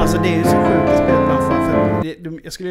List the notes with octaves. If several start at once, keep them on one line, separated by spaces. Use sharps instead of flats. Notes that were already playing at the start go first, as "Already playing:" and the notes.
Already playing: G#2 E3 G#3 F4
F2 D3 F3 G#3 F4
E4
D4
F2 D3 G#3 C4
C4
E4
G#2 F3 A3 D4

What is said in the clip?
Alltså det är ju så sjukt det spelet ibland för, för att det, jag skulle